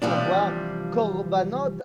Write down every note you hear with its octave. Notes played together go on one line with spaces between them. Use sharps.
C3 E3 F3 G3 D4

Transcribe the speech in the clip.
savoir Korbanot